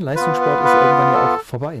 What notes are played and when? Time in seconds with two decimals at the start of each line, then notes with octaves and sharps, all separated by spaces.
0.15 B3 F4 B4
0.40 B4
0.65 B4
1.14 A4